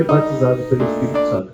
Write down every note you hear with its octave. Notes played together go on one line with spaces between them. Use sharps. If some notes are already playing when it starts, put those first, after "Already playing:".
Already playing: G3
D#4 D#5
A#2 A3 D4
D4 D5